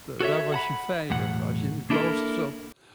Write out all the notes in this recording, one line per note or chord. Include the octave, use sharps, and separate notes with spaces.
F#4 A4 C#5 E5
F#5 A5 B5
B1 E2 A2 F#5
A#3 D4 E4 F#4 A4 A#4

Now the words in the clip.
daar was je veilig. Als je in een klooster zat,